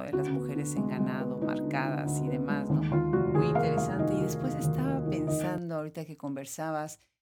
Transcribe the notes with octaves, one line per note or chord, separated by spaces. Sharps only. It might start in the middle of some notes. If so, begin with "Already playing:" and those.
D2 F#4
B3
D3
G#3
G#3
B3
B3 D#4
D3
D3
D2
B3
G#3
D#2
D#2 F4
F1 F#4
D#2 G#4
A#3 F5
F1 F5
D#3 D#5
D#3
D#3
D#2
A#3
D#3
D#3 D#5